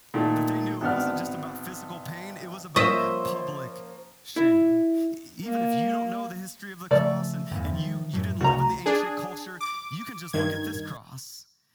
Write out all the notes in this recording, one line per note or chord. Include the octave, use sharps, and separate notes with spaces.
A#2 D#3 A3
G#1 D3 B3 D5 F6
F3 A#3 C#4 C5 D#5 E5 C#6
E4
A#3
C#3 F3 A3 D5
G1 E2
D#3 F3
F#2 A2 F#3
C2 C#3 A3 F#4 A#5
D4 G#4
D6
G2 D#3 G#6